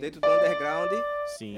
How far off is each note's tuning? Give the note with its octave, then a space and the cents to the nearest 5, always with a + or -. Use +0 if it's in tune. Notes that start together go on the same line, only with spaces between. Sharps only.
D5 -5